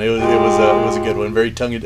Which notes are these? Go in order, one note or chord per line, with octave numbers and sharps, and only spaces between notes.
G#3 F4 G4